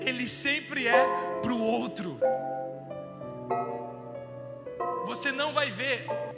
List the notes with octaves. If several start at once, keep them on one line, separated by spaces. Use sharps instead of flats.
F4 C5 F5 A5 C6
C5 E5 G5
G4 A#4 F5 A5
F4 A#4 F5 C6
A4 D5 A5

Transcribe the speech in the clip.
ele sempre é para o outro. Você não vai ver,